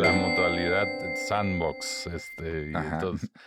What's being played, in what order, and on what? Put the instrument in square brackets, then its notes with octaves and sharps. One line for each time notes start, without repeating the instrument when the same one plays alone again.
[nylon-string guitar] B3 C4 D4 [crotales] C7